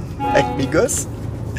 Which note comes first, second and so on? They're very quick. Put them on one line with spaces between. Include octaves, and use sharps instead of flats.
C#4 B2 B3